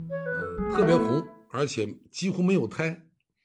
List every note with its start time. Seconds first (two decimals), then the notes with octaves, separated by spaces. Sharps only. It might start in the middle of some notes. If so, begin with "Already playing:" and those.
Already playing: E3
0.10 C#5
0.26 B4
0.42 A4
0.58 F#3 G#4
0.66 A3
0.74 F#3 F#4
0.82 A3
0.90 B3 E4
0.98 A3